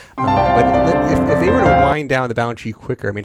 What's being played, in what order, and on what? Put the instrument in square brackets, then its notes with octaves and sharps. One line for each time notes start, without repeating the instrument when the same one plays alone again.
[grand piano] C3 G5 C6
F5 A5
C2 D5 G5
C5 F5
C3 D5
C2 D5
D3 C5
F2 D5
F2 D5
F2 C5
G5
D2 C5 F5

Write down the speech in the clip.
um, but if, if they were to wind down the balance sheet quicker, I mean,